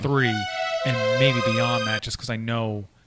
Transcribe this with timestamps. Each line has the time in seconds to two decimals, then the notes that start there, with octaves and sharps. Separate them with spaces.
0.15 F#5
0.45 E5
0.79 C5
1.22 D#6
1.62 G6